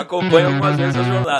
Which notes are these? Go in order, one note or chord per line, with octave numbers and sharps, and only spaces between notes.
F#3
E3
D3
C#3
D3
C#3
B2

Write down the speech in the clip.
Acompanho algumas vezes as jornadas.